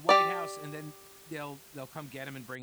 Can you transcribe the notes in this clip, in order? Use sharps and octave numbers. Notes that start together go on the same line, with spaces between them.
G4 D5